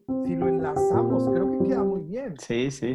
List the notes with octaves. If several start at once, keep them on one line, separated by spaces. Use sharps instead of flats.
C4
C4
G4
G4
G4
A#2
C4
G4
C4
G3
G4